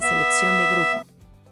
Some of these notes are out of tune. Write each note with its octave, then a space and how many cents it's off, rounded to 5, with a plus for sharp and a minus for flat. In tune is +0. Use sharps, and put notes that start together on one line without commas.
B3 -15 E5 +0